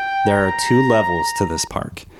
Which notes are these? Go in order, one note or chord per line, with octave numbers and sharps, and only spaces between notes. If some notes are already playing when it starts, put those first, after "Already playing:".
Already playing: G5
A#5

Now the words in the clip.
there are two levels to this park.